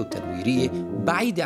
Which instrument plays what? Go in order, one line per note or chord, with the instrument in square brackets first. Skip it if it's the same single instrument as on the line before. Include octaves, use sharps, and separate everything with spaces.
[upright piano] D#4
F4
[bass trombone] F2 [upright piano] D#4
[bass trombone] G2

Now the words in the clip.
وتنويرية بعيدة